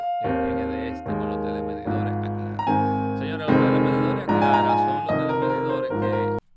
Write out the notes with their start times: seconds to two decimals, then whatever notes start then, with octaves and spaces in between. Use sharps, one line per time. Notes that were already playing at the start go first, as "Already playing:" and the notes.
Already playing: F5
0.24 D#2 D#3 C4
1.06 D#2 D#3 G#3
1.85 G#1 G#2 F3
2.59 A#5
2.67 G#1 G#2 D#3 C4 G#5
3.48 F1 F2 D#3 G#3 C4
4.28 A#1 G#2 F3 G#3 A#5
4.42 G#5
4.54 A#5
4.69 G#5
5.09 F1 F2 D#3 D#5
5.29 A#4
5.42 C5
5.50 A#4
5.70 C5
5.90 G#1 G#2 F3 A#4
6.02 C5
6.12 A#4